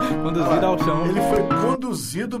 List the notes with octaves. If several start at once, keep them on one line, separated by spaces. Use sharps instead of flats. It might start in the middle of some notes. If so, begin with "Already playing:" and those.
Already playing: A#3 D#4 D#6
D#3
A#3 D#4
E3 C#6
A#3 C#4
E3 E6